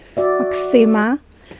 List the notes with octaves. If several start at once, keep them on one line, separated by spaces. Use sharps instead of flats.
F#4 D5 E5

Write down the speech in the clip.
מקסימה.